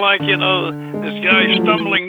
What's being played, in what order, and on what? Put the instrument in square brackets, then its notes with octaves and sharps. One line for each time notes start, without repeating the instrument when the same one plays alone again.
[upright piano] D3
G#3
A3
G3
F#3
F3
E3